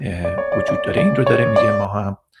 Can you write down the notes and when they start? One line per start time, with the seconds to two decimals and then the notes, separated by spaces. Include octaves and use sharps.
0.25 D5
0.38 C#5
0.52 D5
0.68 D5
0.97 D5
1.26 C#5
1.56 D5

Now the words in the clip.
وجود داره این رو داره میگه ما هم